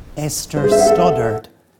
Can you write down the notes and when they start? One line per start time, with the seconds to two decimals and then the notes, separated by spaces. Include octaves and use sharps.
0.57 C5
0.64 G#4
0.71 E5
0.79 F#5
0.86 A4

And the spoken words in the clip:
Esther Stoddard,